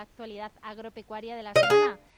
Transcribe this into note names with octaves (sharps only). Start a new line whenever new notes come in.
D#5
F5
G#4